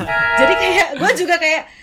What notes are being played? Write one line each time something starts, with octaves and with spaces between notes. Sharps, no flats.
A#4 E5 G#5 A#5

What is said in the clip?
Jadi kayak gue juga kayak